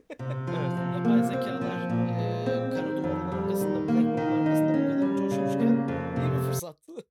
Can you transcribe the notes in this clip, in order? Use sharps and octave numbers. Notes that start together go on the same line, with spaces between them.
C3
F3
C3
A#3
C4
F3
A#2
G#3
C4
D#3
F2
G3
D#3
A#3
D#3
D#4
C#4
G3
C#3
A#3
F2
C3